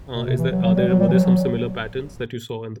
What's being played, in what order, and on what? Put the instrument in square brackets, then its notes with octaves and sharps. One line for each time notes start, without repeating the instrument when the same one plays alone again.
[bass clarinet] B2
C3
E3
F#3
F#3
G3
F#3
G3
E3
F#3
F#3